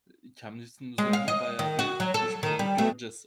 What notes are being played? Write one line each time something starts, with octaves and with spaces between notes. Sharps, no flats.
G#3
F5
D#5
D#3
F#4
F#3
A4
D#3
G3
A3